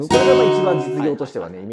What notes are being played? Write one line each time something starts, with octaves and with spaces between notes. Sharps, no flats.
D3 D#4 F#4 A#5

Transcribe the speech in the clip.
うんこれがまあ一番実業としてはね、はいはいはい。